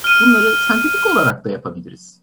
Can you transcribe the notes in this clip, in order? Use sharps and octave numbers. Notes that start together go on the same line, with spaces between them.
F6 D#7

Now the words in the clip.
bunları sentetik olarak da yapabiliriz.